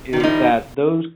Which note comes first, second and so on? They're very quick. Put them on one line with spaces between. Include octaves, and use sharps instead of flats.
D#3 G3 F3 D#4 E4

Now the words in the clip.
is that those